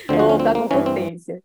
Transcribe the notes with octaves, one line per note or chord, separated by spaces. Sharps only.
D2 D3 F3 C4
F#4
C#4
C4
A#3
G2 E3 C#4
C4